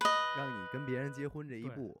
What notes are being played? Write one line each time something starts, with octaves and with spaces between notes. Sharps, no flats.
B4 D#5